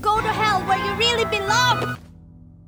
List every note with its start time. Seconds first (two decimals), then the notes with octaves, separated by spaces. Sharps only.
0.16 A#1 G2 A#2 E3 G4
0.66 A2 G#4 C5
1.04 E5
1.47 B2 B3 D#6 F#6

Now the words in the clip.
go to hell where you really belong!